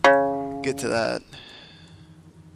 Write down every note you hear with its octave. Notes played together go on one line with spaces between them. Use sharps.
C#3